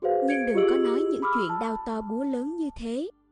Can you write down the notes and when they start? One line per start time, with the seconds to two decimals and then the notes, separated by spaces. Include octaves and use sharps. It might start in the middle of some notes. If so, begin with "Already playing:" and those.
0.02 F#4 G#4 B4 C5 F5
0.29 G#6 C#7 D7
0.54 F4 G4 G#4 D#5 E6 F#7
1.22 B5 D6 E6 F6
1.49 A5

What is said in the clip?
nhưng đừng có nói những chuyện đau to búa lớn như thế.